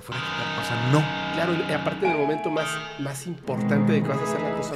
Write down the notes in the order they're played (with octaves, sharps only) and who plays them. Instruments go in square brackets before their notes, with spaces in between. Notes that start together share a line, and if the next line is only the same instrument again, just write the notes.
[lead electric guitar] F#2 D#3
[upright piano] A3 G#5 D7
[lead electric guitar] D#3
[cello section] B2 D#3 G#3 C4
E3 A3 D#4 G#4 B4 E5